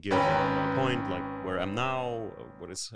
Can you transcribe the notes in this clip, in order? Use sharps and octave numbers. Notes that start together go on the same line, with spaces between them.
G#1 C#4 B4 G5 A#5